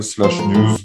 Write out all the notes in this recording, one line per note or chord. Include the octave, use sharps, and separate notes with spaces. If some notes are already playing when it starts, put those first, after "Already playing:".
F3 C5
A#4
A2 A4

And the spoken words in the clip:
slash news.